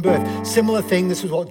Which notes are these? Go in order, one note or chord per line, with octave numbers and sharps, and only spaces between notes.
G2 A3 G5